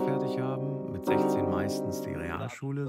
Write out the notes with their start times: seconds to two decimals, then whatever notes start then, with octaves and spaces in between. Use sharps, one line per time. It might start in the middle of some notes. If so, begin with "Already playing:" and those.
Already playing: G3 C4 D#4 F#4
1.07 D3 G3 C4 D#4 F#4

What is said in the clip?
fertig haben, mit 16 meistens die Realschule,